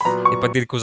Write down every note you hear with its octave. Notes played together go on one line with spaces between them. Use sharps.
B5
A#2 F#3 B3 A#5
C#6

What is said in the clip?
je pa dirkal